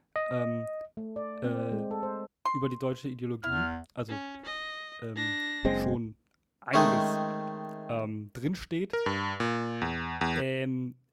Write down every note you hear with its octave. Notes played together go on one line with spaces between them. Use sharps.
D#5
A3
D5
C4
G#3
A4
C5
C6
E2 E4 F6
C#4
D#5
D4 A#6
F#1 G#3 C4
D#3 G#3 A3 C4 C#4
A#4
G2
A#2
E2
E2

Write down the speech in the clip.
ähm, äh, über die deutsche Ideologie, also ähm, schon einiges ähm, drinsteht. Ähm,